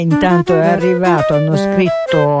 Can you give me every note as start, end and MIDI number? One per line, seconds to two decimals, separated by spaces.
0.11 0.26 62
0.29 0.40 65
0.47 0.63 66
0.63 0.78 55
0.80 0.97 71
1.05 1.16 65
1.18 1.32 75
1.33 1.48 74
1.51 1.81 55
1.85 2.05 76
2.07 2.23 72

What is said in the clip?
intanto è arrivato, hanno scritto